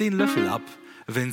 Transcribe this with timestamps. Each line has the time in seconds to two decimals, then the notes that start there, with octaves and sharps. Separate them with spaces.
0.19 C#4
0.28 D#4
0.37 F4